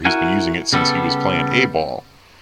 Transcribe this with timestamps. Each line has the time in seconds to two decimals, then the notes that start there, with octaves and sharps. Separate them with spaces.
0.05 E4 F#4 A#4 F#5 G#5
0.73 C#3 G3 B3 A4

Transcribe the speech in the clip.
He's been using it since he was playing A ball.